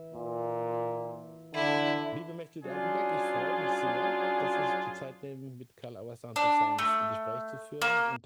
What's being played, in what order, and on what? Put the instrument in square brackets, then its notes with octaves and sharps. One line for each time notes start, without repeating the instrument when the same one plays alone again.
[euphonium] A#2
[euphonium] D3 [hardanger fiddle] E4
[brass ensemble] F#3 C#4 D4 F4 G#4
[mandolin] D4
A3
A#3